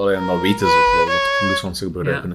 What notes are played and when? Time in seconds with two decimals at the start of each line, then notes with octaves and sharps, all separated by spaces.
0.15 A#4
0.62 B4
1.09 C#5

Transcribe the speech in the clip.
Allee, en dat weten ze ook wel, dat cool is, want ze gebruiken Ja.